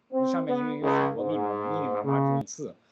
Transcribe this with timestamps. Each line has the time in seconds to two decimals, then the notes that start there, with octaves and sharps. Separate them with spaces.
0.13 C4
0.48 B3
0.82 C#2
1.17 G#2
2.04 C#3